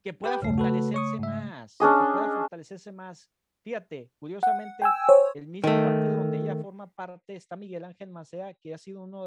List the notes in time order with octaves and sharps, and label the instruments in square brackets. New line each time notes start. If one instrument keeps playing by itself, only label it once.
[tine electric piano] G4 B4 G5
[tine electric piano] B1 E2 G2 [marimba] C#3 A3
[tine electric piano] F#4 A4 B4
C#5 C#6 D#6
G#2 E5
[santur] C#4 D4 G#4 D#5
[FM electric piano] F#5
G5 G#5 E6
C5 C#5
[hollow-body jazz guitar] D#3 A3